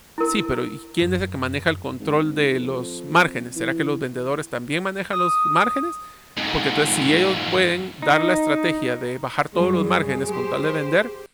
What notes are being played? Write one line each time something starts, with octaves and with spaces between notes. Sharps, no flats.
E4 A#4
F#2
G#1
F2
E3
D#6
F2 G#2
D#4
F#2 G3 G#4
G4 C5